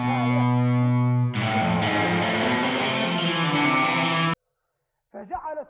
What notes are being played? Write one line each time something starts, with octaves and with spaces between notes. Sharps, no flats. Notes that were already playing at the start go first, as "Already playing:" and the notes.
Already playing: B2
G#2
A2
F2
G#2
F2
A2
B2
C3
G#3
A3
F3
F3
E3
D3
D3
C3
E3
E3